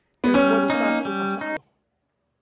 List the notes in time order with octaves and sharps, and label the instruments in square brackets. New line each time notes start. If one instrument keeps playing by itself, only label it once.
[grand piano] B3
[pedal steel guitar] G3 [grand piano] C#4
[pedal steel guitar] A#3 D#4
G3
D#4